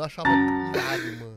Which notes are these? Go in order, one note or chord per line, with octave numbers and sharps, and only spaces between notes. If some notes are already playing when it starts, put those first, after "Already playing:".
F#2 A5 A#5 A6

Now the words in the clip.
Eu achava irado, mano.